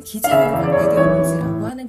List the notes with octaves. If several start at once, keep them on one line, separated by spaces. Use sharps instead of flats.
F5
C#3 E5
E2
D5
E2 C#5
D5
E3 C#5
E3
A2